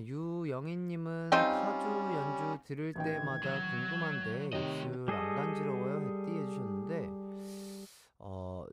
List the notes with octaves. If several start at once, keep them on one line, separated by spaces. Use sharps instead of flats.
G3 C4 C#4 D#4 F4
A1 D#3 G5 G#6
F#3
C3 D#3 A3 C#5 D#5
G3 G#4 A4 D#5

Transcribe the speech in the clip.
유영희님은 카주 연주 들을 때마다 궁금한데 입술 안 간지러워요? 했띠 해주셨는데, 어,